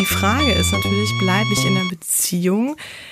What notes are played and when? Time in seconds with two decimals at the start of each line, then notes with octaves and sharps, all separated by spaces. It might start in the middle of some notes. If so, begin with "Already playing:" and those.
Already playing: D6
0.11 F2
0.15 F#2
0.39 E2 D6
0.57 F2
0.74 G2 C#6
0.85 G2
0.92 G#2
1.10 A#2
1.33 B2
1.57 C3